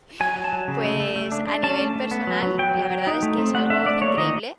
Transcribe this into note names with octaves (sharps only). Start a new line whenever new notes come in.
F#3 G#5
F#3
A5
F#3
C#3
A3
A3
A3
D4
D4
C#4 A5
A3
A3
B3
F#3
F#3
F#3 G5
F#3
F#3
D#4
A3
C4
A3 F#5
D4 E5
A3 D5
A#3 C#5
D#3 D#5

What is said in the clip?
Pues a nivel personal, la verdad es que es algo increíble.